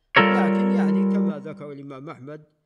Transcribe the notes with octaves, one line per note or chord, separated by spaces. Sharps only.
G3 F4 A4 A#4 C#5